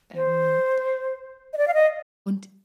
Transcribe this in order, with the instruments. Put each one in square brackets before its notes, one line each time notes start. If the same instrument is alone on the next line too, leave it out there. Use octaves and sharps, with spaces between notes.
[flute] C5
D#5
D5
F5
D#5